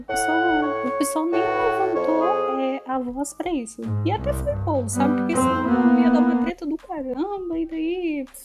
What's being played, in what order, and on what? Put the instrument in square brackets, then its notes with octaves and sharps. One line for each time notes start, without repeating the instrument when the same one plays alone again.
[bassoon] A2 [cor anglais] F#5
[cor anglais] C#5
[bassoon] A2 [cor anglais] F#4
[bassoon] F2 [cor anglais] C#5
[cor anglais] G#4
[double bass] G#2
C2
G2
G3 B3
F2 C4
A#3 B3